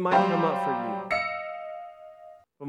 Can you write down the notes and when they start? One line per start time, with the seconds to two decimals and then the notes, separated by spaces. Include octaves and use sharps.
0.11 F#3 G3 G4 C5 F5
1.11 D#5 F5 E6 A#6 C#7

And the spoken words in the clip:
might come up for you. But